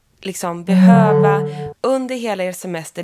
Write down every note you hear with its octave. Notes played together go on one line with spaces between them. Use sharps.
F#3
F#3
D3